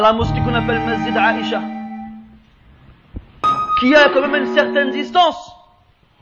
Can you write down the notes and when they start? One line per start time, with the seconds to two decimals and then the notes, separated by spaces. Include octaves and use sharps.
0.21 G1 A2 D3 A3 D#4 G5
3.44 D#6
3.96 F4 F#4 A4
4.24 A#3 F#4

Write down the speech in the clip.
la mosquée qu'on appelle Masjid Aisha. Qui a quand même une certaine distance